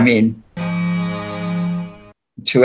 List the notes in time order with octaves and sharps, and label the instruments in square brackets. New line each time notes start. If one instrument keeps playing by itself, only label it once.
[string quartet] G#2 G#3 [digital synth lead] F3